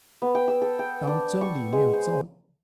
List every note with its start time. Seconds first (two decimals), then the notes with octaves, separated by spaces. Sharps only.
0.22 B3
0.35 G5
0.48 E6
0.62 A4
0.79 G5
1.07 D4
1.41 C#6
1.73 G#3
1.93 C5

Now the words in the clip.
当真理没有照